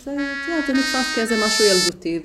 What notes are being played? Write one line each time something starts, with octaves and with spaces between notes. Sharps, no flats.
C#4
D#4
A4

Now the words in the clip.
זה, זה, זה נתפס כאיזה משהו ילדותי